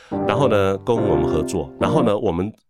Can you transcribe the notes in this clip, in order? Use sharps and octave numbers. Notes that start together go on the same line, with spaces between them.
G2 D3 G3 D4 G4
C3 G3 D4 F4 C5
F3 A#3 D4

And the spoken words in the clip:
然后呢，跟我们合作，然后呢，我们